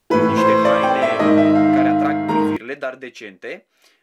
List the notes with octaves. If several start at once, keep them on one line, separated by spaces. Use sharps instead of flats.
A2 E3 B4
C5
D5
G5
E5
G#2 D#3 D#5
E5
F5
G#2 D#3 A#5